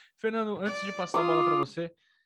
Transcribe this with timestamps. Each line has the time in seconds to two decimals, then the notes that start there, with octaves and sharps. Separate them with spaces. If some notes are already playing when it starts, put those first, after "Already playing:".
0.66 D5
1.14 F4 D6 D#6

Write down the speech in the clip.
Fernando, antes de passar a bola para você,